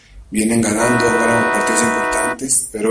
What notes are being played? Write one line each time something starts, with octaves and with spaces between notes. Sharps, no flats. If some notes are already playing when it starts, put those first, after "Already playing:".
D#4 F#4 B4 E5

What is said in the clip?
vienen ganando, han ganado partidos importantes, pero